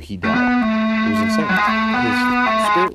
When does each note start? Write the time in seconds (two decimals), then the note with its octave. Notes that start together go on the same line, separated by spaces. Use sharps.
0.24 A3
0.34 B3
0.61 A3
1.41 G#3
1.49 F#3
1.57 G#3
1.67 A3
1.94 B3
2.46 A3
2.64 G#3